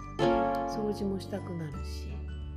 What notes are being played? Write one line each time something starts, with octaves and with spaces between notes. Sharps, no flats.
A#3 C#4 F4 A4